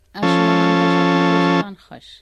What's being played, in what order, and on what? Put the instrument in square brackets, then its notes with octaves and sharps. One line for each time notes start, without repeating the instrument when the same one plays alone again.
[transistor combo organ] F3 C#4 A4